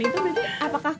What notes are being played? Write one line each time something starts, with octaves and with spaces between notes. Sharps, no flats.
C5
D4
G5
D#3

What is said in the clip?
itu berarti apakah